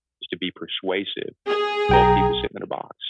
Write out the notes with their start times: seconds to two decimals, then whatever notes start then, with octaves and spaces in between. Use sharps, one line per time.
1.48 G#4
1.89 B1 G5 A#5